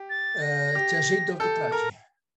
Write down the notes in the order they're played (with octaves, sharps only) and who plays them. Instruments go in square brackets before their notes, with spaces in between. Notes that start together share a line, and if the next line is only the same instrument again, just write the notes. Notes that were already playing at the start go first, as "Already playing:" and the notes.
Already playing: [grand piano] G4
[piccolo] A6
A#6
[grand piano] G4
[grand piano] A4 [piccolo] G6
[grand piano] A#4 [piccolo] A#5